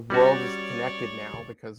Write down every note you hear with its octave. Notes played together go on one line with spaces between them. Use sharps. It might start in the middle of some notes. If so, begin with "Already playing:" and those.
G3 C#4 F#4 C#5 D5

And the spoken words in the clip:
world is connected now because